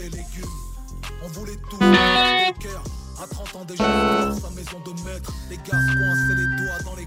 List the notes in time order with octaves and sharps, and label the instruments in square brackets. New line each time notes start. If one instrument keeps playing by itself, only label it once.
[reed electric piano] G3 F4 [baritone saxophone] B3
[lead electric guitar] F#3 C#5 [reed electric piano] A6
[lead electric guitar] F#4
[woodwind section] C#2 [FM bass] G#3 [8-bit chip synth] A3 F#5 [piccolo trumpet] E6
[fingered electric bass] C3 [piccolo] G6